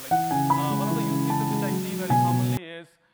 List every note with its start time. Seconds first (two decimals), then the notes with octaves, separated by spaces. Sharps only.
0.11 E3 F#5
0.31 C#3 G#5
0.50 C#3 B5
0.70 G#3
0.90 E3
1.10 C#3
1.30 C#3 A5
1.50 G#3
1.70 F#3
1.90 F#3
2.10 B2 G#5
2.31 B2